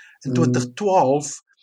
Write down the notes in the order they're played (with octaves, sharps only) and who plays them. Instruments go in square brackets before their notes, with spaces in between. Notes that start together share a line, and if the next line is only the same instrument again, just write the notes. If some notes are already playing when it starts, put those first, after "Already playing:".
[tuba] B2